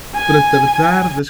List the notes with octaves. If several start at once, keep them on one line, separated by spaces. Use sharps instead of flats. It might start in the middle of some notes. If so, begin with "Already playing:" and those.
G#5